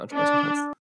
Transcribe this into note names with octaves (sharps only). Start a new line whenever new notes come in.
D4